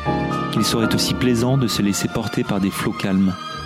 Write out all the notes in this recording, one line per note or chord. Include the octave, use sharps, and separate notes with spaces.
C#2 C#3 F3 A#3 D#4 G#5
D#6
D#6
D#6
F#2 F3 B3 D#4 F6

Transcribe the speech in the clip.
qu'il serait aussi plaisant de se laisser porter par des flots calmes,